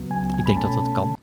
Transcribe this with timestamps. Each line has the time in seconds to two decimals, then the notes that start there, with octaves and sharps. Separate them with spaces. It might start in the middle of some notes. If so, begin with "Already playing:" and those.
Already playing: C#2 C#3 F#3 B3
0.11 G#5
0.34 G#5
0.46 B5
0.57 B2 A3 C#4 A5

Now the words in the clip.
Ik denk dat dat kan.